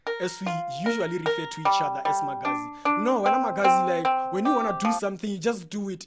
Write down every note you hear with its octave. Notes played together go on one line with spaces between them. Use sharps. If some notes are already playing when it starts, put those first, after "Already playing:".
A#4
F4
A#4
A#4
G3
G3
D4
D4
C4
C4
C4
G4
F3